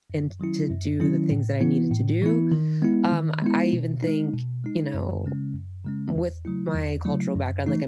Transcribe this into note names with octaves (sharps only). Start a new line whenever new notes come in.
F#2
D#3 F#3 C#4 E4
F#2
D#3 F#3 C#4 E4
A2
E3 B3 E4
A2
E3 B3 E4
D#3
G#3 B3 E4
D#3
G#3 B3 E4
B2
G#3 D#4
B2
G#3 D#4
F#2
C#3 G#3 C#4
F#2
C#3 G#3 C#4
E2
C#3 F#3 A3 E4
E2
C#3 F#3 A3 E4
F#2
E3 A3 D#4